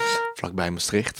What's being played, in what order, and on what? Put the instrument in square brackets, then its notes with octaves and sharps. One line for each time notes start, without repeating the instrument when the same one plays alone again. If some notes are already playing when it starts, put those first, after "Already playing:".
Already playing: [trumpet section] A#4